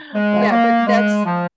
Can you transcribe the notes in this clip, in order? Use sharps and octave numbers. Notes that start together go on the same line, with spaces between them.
G#3
A#3
G#3
F3